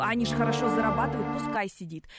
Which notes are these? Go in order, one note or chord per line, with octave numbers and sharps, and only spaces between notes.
D2
A#3
D3
D4
D2
A#3
D3
D4